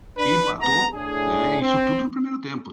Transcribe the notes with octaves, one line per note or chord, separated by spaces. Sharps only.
D4 B4
G#2 G#3 B3 F#5 A#5
A2 D4 G#4
C4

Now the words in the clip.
empatou, né? Isso tudo no primeiro tempo.